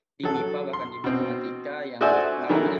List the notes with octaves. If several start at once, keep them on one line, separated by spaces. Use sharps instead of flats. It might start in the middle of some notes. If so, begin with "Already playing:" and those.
F#3 A4
C6
B2 C4
A3 F#4 C5 D5 E5 G#5
D#3 E3 F#3 A3 E4 A#4